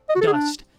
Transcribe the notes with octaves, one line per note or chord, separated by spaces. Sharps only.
D#5
F#4
A4
G#4
D4